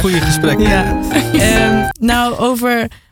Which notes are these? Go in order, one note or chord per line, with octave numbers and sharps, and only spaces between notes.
G#5
D#3 G5
G#3 D#4 G#4
G3 G#5
C4 D#4
A#2 G5
F3 C4
C3 G5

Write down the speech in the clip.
goede gesprekken. Ja. Ehm, nou, over